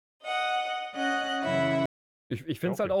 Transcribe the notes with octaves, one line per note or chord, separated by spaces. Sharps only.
D#5 F#5
C#4 D#5 F#5 F#6
F#2 C#3 E3 E4 E5 F#5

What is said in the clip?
Ich, ich finde es Ja, halt okay.